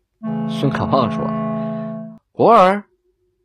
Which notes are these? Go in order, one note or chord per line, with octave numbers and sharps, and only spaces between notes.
C#3 E3 A3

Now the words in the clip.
孙可望说：“国儿